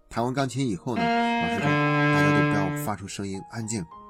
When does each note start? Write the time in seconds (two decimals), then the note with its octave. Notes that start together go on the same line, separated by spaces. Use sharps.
0.97 A#3
1.61 D3